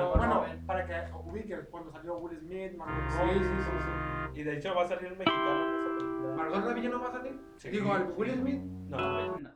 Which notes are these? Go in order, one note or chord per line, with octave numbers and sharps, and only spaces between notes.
E2
C2 C3 D#3 D#4 F4
E4 G4 C6
F#2
F#3 G#3 A3 B4 E5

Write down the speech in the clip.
Robbie. Bueno, para que ubiquen, cuando salió Will Smith, Margot Sí, Robbie, sí, sí, sí. ellos. Y de hecho va a salir un mexicano en esa película. ¿Margot Robbie ya no va a salir? Sí. Digo, al Sí. Will Smith. No, Ah, Will Smith no.